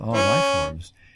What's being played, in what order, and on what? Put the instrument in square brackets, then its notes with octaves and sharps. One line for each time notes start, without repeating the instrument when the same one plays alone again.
[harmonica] E3 C#4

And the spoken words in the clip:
all life forms